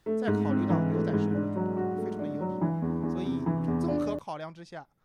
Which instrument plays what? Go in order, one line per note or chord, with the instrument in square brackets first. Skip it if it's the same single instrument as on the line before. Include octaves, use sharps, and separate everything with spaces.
[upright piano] A3
G#2
C4
E3
A3
G#2
D4
F#3
F#4
A3
D4
F#3
E3
E2
E2
C3
E3
E2
D4